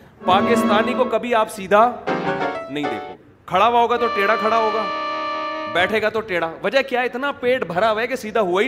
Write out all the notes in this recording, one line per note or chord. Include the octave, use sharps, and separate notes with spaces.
G3 A3 A#3 E4 C#5 E5
D#3 F3 G3 A#3 C4 G#4
E2 C#3 G3 G4 C#5 F#6
F#4 A4 A#4 C#5 D5 F5
E5
F#4 G#4 A4 D5
D#4 D5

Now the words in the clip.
پاکستانی کو کبھی آپ سیدھا نہیں دیکھو کھڑا ہوا ہوگا تو ٹیڑھا کھڑا ہوگا بیٹھے گا تو ٹیڑھا وجہ کیا اتنا پیٹ بھرا ہوا ہے کہ سیدھا ہوا ہی